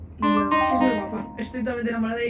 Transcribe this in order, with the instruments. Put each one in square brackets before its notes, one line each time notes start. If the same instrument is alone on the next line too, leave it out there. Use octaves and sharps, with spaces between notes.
[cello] D4 [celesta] C6
[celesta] D6
[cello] D#4 [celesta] C6
[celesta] G5
F5
[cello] D#4 [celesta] A#5